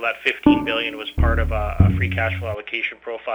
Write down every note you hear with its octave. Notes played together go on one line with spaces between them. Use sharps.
D4
D1
F#2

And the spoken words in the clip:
That 15 billion was part of a, a free cash flow allocation profile.